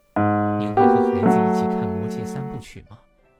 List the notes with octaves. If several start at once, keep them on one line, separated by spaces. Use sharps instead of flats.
G#2
A#3 B3 F#4 G4
F#3 A3